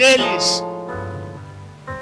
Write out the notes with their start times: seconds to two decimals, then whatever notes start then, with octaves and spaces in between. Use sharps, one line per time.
0.18 A2 F3 G#3 D#4 A5 A#5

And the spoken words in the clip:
eles.